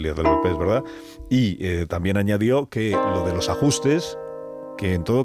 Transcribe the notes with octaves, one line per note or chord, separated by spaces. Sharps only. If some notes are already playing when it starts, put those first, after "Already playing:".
D4 E4 F#4 A#4 E5 B5
D#3 C4 D5 D6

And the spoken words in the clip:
del PP, es verdad. Y eh, también añadió que lo de los ajustes, que en todo